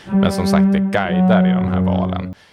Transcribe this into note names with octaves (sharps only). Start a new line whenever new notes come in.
G3
F#3
F#2